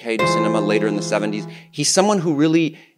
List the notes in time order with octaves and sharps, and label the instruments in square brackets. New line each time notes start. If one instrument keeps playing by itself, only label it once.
[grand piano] E3 G#3 F4 [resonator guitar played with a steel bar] C5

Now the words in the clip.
Cahiers du Cinema later in the 70s. He's someone who really